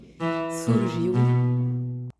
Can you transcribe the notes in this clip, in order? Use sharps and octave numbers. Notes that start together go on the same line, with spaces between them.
E3
A#2
B2